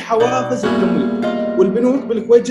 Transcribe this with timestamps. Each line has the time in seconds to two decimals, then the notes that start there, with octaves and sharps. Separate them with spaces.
0.20 B2 D#4 D5
0.63 E2 A#2 G3 F#4 G#4
1.22 F4 D#5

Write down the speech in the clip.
حوافز للتمويل والبنوك بالكويت